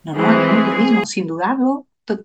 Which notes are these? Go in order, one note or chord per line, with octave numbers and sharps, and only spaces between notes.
E3 G#3 C4 G#4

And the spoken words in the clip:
No, no, haríamos lo mismo, sin dudarlo,